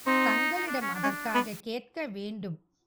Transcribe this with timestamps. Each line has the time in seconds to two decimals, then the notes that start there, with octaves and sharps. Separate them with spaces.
0.06 C4 D#4
0.55 D#4
0.68 D4
0.82 C#4
0.95 D4
1.03 C#4
1.35 B3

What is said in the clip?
தங்களிடம் அதற்காக கேட்க வேண்டும்.